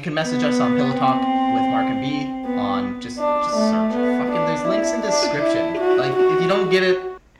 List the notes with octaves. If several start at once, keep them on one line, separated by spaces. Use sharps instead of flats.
B3
C4
B3
D4
A3
B3
D4
E4
D4
E4
F#4
F#4
F#4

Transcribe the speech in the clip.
can message us on Pillow Talk with Mark and B on just just search. Fucking there's links in description. like if you don't get it,